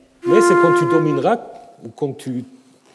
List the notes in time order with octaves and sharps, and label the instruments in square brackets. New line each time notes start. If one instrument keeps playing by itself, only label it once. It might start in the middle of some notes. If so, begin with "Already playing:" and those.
[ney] F4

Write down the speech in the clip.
mais c'est quand tu domineras, ou quand tu